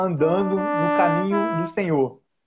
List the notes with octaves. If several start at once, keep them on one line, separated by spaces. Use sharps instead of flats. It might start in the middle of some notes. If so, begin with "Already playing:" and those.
D4
D4
E4